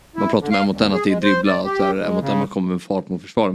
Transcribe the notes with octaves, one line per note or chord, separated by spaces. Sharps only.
E4
D3
F5
D#2
G#4
G#3
C5
D5
G4
G#3
C#3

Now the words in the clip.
Man pratar om en mot en att det är dribbla, så här, en mot en man kommer med fart mot försvaret.